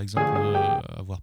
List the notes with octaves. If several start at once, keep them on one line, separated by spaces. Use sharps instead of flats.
D3 F3 A3 G#4 G#5
G#4 G#5
G4 G5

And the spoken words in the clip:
exemple, avoir